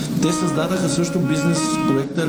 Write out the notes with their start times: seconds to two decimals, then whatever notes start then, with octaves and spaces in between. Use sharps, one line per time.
0.22 D#4
0.55 C#4
1.23 C#4
1.56 D#4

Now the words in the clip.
Те създадаха също бизнес проекта.